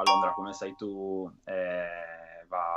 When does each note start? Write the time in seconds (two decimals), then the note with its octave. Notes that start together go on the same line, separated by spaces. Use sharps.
0.07 G5 A#5 C#6